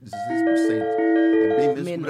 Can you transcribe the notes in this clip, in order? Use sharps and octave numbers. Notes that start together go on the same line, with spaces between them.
F5
E4
D5
A4
F5
E4
D5
A4
F5